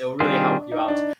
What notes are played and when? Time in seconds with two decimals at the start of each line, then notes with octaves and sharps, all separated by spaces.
0.20 D#3 G3 C4 D4 F4 G#4
0.72 D#4
0.88 D4